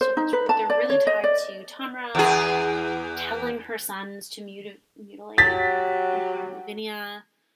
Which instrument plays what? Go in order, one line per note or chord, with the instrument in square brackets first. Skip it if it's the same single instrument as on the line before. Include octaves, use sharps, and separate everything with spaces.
[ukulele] C5
D#4
B4
A5
D5
C#5
D#5
D5
[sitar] E2 G#4
[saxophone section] F#3 G4 [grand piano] A6 B6